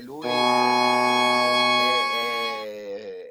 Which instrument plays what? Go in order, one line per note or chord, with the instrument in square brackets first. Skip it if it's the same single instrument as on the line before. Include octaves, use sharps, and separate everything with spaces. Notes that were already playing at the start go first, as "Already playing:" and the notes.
[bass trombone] B2 [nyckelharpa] G#5 C#6